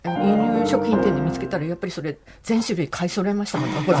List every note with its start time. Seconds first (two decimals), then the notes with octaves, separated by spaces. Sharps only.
0.07 G5
0.15 D2 D3 G3 A#3 F5
0.27 D#5
0.35 F5
0.54 G2 D#3 A#3 A4
0.73 A#4
0.93 C2 C3 F3 A#3 C5